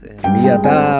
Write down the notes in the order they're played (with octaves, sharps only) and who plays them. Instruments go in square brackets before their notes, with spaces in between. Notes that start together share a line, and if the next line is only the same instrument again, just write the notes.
[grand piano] G2 G5
G#3 G5
C4 G#5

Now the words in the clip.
E, Bimila eta